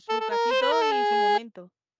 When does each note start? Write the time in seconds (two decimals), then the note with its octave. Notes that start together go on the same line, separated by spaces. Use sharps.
0.09 A4
0.20 A4
0.30 A#4
0.51 C5
0.61 B4
0.72 A#4
0.82 A4
0.91 G#4